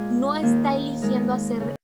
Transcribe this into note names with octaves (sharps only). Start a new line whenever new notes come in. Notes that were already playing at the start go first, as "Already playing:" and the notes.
Already playing: A#2 G#3 F4 G#4
D#2 D#3 A#3
D#3 G#3 D#4 A#4
C#3